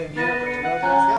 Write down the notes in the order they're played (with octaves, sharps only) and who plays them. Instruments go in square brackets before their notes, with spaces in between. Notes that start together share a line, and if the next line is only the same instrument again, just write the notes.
[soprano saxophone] B3 [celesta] A6 A#6 D#7
[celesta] C#7
[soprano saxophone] F#5
[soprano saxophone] C#4 [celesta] A#5 F#6